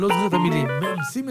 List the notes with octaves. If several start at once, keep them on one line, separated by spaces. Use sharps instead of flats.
A4 B4 G5 A#5 B5
D3 D4 A#5 C6
A#3 F#4 A4 E5
B4 D5
F#4 A4 C#5 D5 C6
G#5 F6